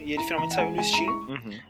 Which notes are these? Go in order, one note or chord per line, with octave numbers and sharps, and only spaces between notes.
E4 A#5
E3 A#5
F#5
G#3 G#5
G#3 G#5
E4 A#5
C#6